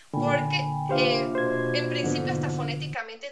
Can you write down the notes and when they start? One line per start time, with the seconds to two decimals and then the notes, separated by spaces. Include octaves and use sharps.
0.13 A#2 D3 G5 G#5 B5
0.89 C3 A#3 D4 F4 G4 C5 F5
1.35 B2 C5 G#6
2.03 F2 G#2 B2 D3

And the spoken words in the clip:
porque eh, en principio hasta fonéticamente